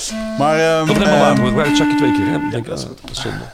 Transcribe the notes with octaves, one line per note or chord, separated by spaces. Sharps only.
A3
G#3
D4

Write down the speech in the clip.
Maar, ehm, Of neem maar ehm, water, we gebruiken het zakje twee keer. Hè? Denk, dat is dat is zonde.